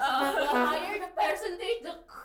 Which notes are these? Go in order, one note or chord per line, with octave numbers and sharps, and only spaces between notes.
C#4
B3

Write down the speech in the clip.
Uh, the higher the percentage, the